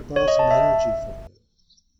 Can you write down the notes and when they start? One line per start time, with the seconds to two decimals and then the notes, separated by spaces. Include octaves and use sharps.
0.16 C#5
0.28 D#5
0.39 A5
0.51 E5